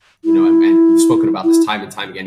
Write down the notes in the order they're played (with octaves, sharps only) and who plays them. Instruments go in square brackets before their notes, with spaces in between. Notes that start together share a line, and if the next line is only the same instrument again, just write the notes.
[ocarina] E4
E4